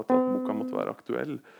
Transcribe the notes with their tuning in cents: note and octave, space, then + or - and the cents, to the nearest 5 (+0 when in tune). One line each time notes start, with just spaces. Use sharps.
C4 -45